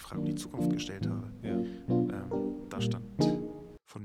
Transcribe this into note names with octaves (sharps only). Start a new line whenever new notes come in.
D#3 F#3 A#3 D4
D3 F3 A#3 D4 F4
A2 E3 G3 B3
F#3 A#3 C#4 F4
B2 F#3 B3 D4 F4
G3 B3 D4 G4 A#4
A#2 G3 A#3
D3 F3 A#3 D#4 G#4